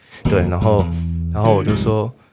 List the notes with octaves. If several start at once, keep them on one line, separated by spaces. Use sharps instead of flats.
D#1 D#2 F#3 A#3
F#2
E2
D3 F#3
C2 F2 G#2 G3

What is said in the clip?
对，然后然后我就说。